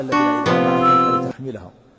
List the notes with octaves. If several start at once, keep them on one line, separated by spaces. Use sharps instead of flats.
D4 F#4
C3 F3 B3 C4 F4
E6